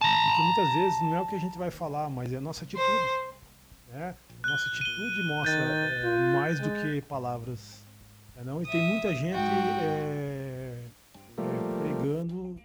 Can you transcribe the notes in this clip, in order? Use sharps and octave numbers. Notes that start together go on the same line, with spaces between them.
A5 A#5
C5
F#6 G7
D#7 G7
D#3 G6 A6
F4
G#3
E5 D#6
G#2 F#4 G5
F3 G3 A3 A#3